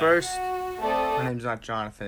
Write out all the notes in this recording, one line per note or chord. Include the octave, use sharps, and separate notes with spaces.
F#4
A3 C4 A4 D5 A5 D#6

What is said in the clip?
first, my name's not Jonathan.